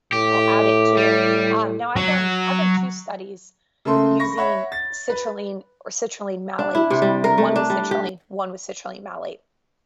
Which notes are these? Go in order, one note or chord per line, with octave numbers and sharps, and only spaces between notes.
A2 G4
G3
F#3
C#3 A3 A#3 A4 C6
B5 C#6 A#6
C#5 E5 F#5 B5 C#6
A6
B4
D4
E4
C3
G3
A#4
A3
D4
G3
G4